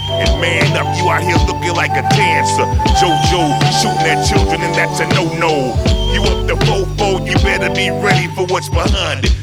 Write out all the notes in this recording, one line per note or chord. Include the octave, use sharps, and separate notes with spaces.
G2 B2 E5
C5
D5
B2 D3 E5
G5
A5
B2 D3
F#3 A3 G5
G5
G3 B3 A5
A2 C3 A5
G5
F#2 A2 G5
F#5
G5
F#5
G5
F#5
G2 G5
F#5
G2 G5
G5
G2 A5
D3 F#3
C3 E3
A5
D3 F#3 G5
F#3 A3 E5
B4
A4
G4
F#4
A3 C4 E4
F#4
G4
G3 B3 D5
E5
F#5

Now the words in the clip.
and man up. You out here looking like a dancer. JoJo shooting at children and that's a no-no. You up the fofo, you better be ready for what's behind it.